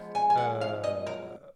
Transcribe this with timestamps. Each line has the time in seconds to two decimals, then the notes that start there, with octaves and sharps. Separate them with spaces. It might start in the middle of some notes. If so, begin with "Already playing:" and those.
Already playing: F3 G#3 B3
0.15 G#5
0.30 G#5
0.38 F#5
0.61 F5
0.84 D#5
1.07 A#4